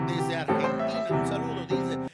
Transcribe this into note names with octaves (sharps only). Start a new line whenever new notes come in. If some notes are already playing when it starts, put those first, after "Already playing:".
Already playing: D2 C3 E3
G4
A1 A2 G3 C4 A4
C5
E5
E5
E2 C3 E3 G3
E2 C3 G3 C4